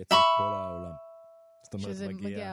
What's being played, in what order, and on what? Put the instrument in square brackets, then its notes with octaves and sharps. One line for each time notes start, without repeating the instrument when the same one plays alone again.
[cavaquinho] E5 B5 C#6